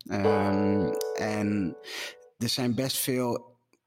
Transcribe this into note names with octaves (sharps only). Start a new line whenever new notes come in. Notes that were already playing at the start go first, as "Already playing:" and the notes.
G#4 A4 B4 C#5 D5 F#5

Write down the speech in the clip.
Um, en er zijn best veel